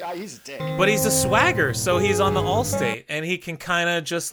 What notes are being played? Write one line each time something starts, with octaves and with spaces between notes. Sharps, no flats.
D#3 C4
F2
E1 A2
G2 G#4
G#1 G#2 E3
G3 C#4